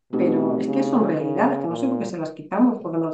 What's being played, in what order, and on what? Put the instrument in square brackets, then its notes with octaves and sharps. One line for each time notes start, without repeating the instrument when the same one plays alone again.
[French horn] B2 [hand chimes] A3 C4 D#4 G4
[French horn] C#3
C#3
A#2